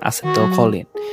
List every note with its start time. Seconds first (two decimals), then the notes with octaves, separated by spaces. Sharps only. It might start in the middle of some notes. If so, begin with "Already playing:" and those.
0.24 D#3 F#4
0.40 F#3